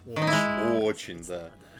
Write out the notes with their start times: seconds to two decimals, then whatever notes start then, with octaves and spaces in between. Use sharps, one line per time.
0.16 D#3
0.22 D#4
0.27 E4
0.33 G#3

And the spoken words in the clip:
Очень. Очень, да.